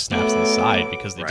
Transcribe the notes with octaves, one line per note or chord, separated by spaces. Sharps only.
A3 B3 F#4 A4 B4 C#5 D6